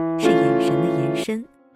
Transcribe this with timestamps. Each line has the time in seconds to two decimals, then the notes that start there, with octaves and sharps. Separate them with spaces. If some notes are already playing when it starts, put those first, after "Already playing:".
Already playing: E3
0.23 A3 C#4 F4
0.68 E3